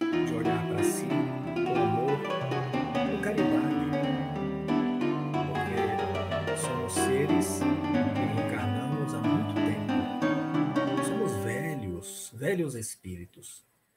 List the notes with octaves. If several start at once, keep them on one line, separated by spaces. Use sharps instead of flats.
E4
E2 D#4 F4
E3 E4 F#4
G3 D#4 F4
C3 D4 E4
E2 E4
F4
F#4
E3 F4 G4
G3 A4 B4
D5
B4 C#5
C3
F#4 G#4
D#2 C4 D4
B3 C#4
G3
B3 C#4 D#4
D3
C#4
D#2 C4
G3
B3 D4 E4
D3 D#4 F4
F#2 E4 F#4
F#4 G#4
G3
G4 A4
F#2 G#4 A#4
D5 E5
D#3 D5 E5
A#4 C5
F#2 A#4 C5
G3 E4 F#4
F#2 D4 E4
D#3 C4 D4
D4
G#2 B3 C#4
C4 D4
G#3
C#4 D#4
B3
D#3
G#2 D4 E4
G#3 D4 E4
B3 C4 D4
D#3 C#4 D#4
C2 D4 E4
C#4 D#4
G3
C#4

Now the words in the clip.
de olhar para si com amor, com caridade, porque somos seres que reencarnamos há muito tempo. Somos velhos, velhos espíritos,